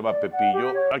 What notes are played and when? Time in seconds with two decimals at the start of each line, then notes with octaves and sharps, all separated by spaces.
0.09 D5
0.31 F#5
0.53 G4
0.74 C#5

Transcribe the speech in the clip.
va Pepillo, a